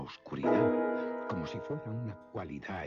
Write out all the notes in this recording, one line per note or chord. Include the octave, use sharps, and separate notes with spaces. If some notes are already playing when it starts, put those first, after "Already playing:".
B3 D#4 E4 G#4 A#4 B4